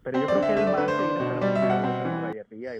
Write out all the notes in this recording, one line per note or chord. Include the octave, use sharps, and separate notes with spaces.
C4 C5
D5
D3
E5
A3 E5
D5
D3 B4
C5
D4
B2
G3 D5
E5
B2
F#5
C4
E3